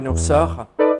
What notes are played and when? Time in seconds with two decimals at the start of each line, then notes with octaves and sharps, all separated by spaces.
0.09 E2
0.79 D#4 A4 B4 D5